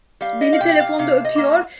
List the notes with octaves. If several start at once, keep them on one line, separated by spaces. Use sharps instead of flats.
G3 F5
D#5
F5
C3 G5
F5
C3 F5
D#5
A#3